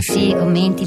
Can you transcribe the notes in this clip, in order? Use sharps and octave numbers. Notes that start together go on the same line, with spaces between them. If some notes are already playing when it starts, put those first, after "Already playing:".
F2 D3 F3 G#3 G#4 A#4
C#5 D#5